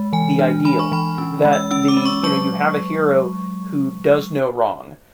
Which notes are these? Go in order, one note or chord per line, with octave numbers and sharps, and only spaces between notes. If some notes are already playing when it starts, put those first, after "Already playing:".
Already playing: G#3
E3 G#5
D4
D4 B5
C#6
E3 B5
C#4
G#3
E6
C#4 E6
D6
G#3
C#6
F#3 C#6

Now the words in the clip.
the ideal. Mhm. That the you know you have a hero who does no wrong,